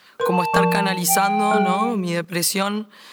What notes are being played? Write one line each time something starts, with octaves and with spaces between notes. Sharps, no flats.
A#4 B4 C6
A5
F3 A#4
G5
G3 G#4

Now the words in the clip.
como estar canalizando ¿no? mi depresión